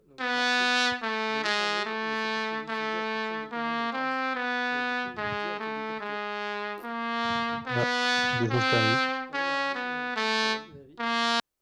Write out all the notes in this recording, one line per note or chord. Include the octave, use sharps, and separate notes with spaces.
B3
A3
G#3
A3
A3
A#3
C4
B3
G#3
A3
G#3
A#3
B3
C4
C#4
B3
A3
A#3